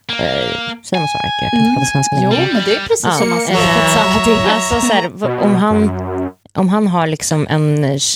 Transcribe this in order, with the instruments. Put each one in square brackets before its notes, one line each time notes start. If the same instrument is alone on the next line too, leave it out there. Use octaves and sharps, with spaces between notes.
[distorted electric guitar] A#3
G#5
G3
[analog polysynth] A#3 C#7 [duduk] A#4
[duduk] F#3 [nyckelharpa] C#5 E5 [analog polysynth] A#5
[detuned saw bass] B2
F#2